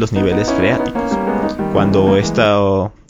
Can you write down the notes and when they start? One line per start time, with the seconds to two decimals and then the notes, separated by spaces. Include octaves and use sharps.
0.15 B3 D#4
0.31 B3 D#4
0.47 C#4 E4
0.79 B3 D#4
0.95 A#3 C#4
1.11 G3 A#3
1.27 G#3 B3
1.43 B3 D#4
1.59 D#3 G3
1.75 C#3 E3
2.06 G3 A#3
2.22 E3 G#3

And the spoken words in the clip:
los niveles freáticos. Cuando esto